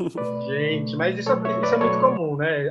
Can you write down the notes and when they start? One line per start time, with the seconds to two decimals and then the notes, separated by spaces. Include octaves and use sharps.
0.17 B2 A3 B4 D5
0.72 B2 A3
1.26 B2 F#3 A3 A4 C#5
1.45 C#5 E5
1.63 B4 D5
1.81 B2 F#3 A3 A4 C#5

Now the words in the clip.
gente, mas isso, isso é muito comum, né?